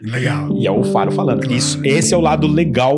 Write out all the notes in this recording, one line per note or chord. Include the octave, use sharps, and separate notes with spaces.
D3
G3
G3
D3
C4
D3
A3
D#2
F#3
A3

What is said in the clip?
Legal. E é o Faro falando. Claro. Isso, esse é o lado legal.